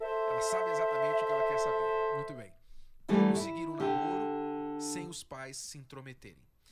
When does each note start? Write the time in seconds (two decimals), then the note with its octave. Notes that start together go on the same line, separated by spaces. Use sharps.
0.01 A4 C5 E5
3.09 D3 E3 G3 A3 A#3
3.36 E4
3.80 D3 G4